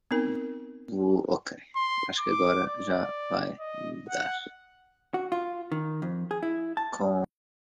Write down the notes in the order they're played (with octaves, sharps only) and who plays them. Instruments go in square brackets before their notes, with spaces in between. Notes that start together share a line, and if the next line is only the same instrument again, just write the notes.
[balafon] B3 C4 D#4 A#4
[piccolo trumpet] C6
D6
D5
D#5
F#5
[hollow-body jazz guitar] F#4
F4
D#3
F2
G#4
E4
A5